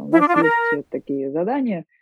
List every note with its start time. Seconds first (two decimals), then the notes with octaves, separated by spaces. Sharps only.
0.12 E4
0.20 D4
0.28 F4
0.35 D4
0.43 A#4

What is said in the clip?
У нас есть такие задания,